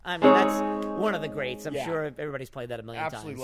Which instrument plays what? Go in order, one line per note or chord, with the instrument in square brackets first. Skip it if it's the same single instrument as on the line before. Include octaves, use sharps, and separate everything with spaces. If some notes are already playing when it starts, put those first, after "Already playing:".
[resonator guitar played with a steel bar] G#3 C4 D#4 G#4 C#5